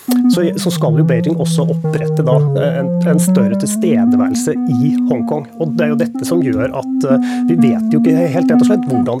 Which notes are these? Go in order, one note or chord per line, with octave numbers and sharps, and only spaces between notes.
B3
B3
F3
F#3
G3
F3
D#3
D#3
E3
F3
E3
D#3
D3
C#3
E3
F3
F#3
G3
G3
G#3
A3
A#3
B3
C4
A#3
B3
B3
B3
A#3
C4
B3
A#3
A3
A#3
C4
A#3
B3
B3